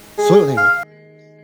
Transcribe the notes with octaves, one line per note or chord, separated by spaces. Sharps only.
G#4
F5